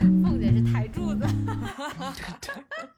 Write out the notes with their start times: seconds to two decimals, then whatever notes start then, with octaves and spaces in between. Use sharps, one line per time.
0.01 F#3 D#4
0.26 D#1 E4
0.48 A#2
0.97 C#2
1.22 G#2 C#4